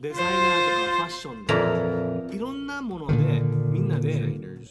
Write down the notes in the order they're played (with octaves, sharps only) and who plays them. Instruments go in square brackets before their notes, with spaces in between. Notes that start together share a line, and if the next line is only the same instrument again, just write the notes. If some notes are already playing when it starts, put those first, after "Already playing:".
[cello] F4 C5
[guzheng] F2 A#2 E3 A#5
[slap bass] A#2 D3 D#3